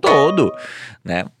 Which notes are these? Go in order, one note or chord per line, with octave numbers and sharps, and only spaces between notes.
B3 C#5 D#5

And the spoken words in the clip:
todo, né?